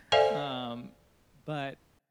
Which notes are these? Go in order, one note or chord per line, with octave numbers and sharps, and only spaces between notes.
A4 C5 D5 E5 F5 G#5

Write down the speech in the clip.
Um, but